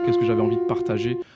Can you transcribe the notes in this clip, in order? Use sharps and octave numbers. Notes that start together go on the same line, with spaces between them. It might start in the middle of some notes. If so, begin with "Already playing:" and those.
Already playing: F4
F#4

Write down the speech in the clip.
Qu'est-ce que j'avais envie de partager